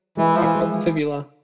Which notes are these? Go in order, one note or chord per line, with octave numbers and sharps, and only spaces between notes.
E3 G#3
F3
E3
G#3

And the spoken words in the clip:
talked about the fibula,